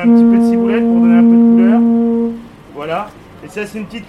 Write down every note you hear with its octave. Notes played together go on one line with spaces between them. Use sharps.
A#3